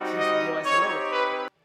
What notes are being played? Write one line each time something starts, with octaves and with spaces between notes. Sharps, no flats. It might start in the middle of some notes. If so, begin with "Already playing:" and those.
Already playing: G3 C4 D#4 F#4
D#5
C4 D#4 G4 C#5
B4